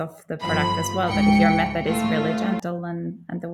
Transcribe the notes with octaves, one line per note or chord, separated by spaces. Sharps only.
G1 F3 B5
C#2 G#2 G5 C#7
A2 A3 F4